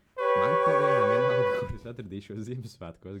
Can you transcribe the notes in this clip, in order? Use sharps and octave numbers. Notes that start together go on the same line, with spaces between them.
G4 B4 C#5 C#6